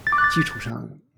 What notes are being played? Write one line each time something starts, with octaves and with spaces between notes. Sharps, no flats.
A6
D6
F#6
A6